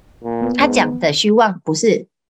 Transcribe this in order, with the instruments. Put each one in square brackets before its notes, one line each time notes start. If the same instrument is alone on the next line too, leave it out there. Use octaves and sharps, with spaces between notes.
[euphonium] A#2
[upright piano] B3
[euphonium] G#2 [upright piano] B3